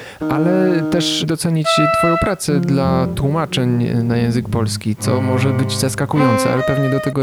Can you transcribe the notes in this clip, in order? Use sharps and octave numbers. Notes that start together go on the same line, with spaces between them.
D#3
E5
F3
F2 G3
F2 G3
D#3 F#3
F1 A3
G#2
G#2 C3
C4
D#5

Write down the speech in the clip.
ale też docenić Twoją pracę dla tłumaczeń na język polski, co może być zaskakujące, ale pewnie do tego